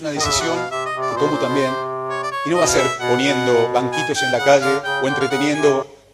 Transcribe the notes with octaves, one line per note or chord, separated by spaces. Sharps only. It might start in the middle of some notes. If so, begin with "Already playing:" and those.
D#3
D#5
D3 E5
C#3
C3 F#5
B2
F5
C3 E5
D#5
C3
D5
A#2
B2 C5
A#2
B2
C3
C#5
D5
C#5
B2 D#5
F5
E5
B2 F#5
B2
G#5
G5
C#3 F#5
D3 F5
C#3 G5
D3 G5
F5
C#3 F#5
C3 G#5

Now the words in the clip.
una decisión que tomo también, y no va a ser poniendo banquitos en la calle o entreteniendo